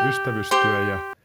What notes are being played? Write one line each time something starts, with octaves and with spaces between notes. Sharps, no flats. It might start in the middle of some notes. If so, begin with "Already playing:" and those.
Already playing: G4
G4 C5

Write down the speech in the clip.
ystävystyä ja